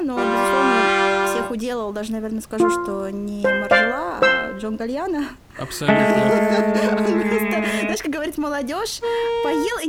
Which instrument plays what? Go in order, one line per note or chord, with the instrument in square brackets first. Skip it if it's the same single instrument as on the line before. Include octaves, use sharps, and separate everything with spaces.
[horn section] G3 F4
[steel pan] F4
C5
C5 D5 F5
C5 E6
[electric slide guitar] G#3 A3
[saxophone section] A#4